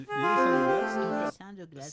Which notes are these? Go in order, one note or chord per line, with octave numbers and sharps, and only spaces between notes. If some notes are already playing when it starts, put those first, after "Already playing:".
G#4
F4
C4
G4
G4
A3
A3
D4